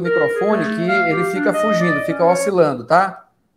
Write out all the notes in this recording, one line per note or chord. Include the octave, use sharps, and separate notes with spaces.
A#4
G#4
A3
F5
G4
D4
D#5
D5
C#4
C#5